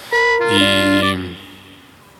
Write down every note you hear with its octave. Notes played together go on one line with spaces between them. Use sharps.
A#4 B5
F4
D4
D5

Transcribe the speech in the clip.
Y...